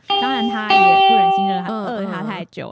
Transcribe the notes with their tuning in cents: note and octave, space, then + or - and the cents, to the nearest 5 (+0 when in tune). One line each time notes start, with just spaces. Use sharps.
G4 +30
G4 -15